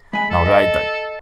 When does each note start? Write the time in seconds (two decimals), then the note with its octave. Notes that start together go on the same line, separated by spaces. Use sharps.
0.13 G#3 G#5 B5
0.30 A4
0.45 D#5